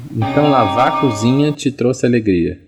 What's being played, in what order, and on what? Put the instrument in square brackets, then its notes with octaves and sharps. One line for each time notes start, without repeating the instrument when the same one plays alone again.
[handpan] C3 C#4 D#5 [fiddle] D#4 [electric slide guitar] G#4 C#5 G5 [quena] D6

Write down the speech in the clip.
Então lavar a cozinha te trouxe alegria.